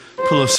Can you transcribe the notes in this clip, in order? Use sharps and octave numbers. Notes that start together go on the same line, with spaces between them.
C5